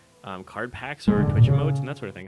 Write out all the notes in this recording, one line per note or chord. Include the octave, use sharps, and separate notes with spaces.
G#3
D3
G2
A#2
C#3